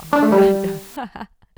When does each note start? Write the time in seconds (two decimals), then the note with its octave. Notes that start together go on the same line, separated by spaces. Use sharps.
0.13 D4
0.22 A3
0.32 G3